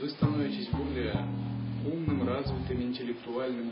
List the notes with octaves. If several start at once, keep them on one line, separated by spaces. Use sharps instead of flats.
A2 C3 G3 G#3
G#3
D#2 D#3 C4 C#4
D2 A#2 G3 C#4
F#2 A#2
C2 F2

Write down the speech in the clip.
вы становитесь более умным, развитым, интеллектуальным,